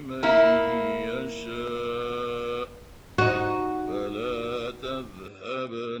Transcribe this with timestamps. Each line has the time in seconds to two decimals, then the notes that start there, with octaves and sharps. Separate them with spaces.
0.23 A#3 E4
3.18 D#4 F#4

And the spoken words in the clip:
من يشاء. فلا تذهب